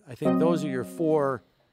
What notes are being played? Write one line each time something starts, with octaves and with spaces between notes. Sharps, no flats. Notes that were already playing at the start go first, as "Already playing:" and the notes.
F#3 C4 D#5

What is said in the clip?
I think those are your four